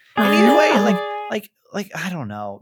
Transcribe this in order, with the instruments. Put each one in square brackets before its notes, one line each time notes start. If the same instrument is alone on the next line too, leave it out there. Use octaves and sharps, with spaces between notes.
[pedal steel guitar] G#4 [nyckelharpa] D5 [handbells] G#5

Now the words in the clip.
And I either way, like, like, like, I don't know.